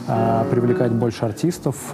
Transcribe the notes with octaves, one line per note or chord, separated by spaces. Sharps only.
C#3 F#3
D#4
D#3
F#4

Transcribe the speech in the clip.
привлекать больше артистов,